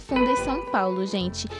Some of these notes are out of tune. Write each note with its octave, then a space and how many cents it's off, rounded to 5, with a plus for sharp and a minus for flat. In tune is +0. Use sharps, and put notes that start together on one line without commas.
B4 +10
B4 +5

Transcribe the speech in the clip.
Funda em São Paulo, gente.